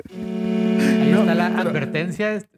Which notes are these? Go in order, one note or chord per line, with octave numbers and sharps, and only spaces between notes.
F#3 A3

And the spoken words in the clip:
Ahí No, está la pero- advertencia.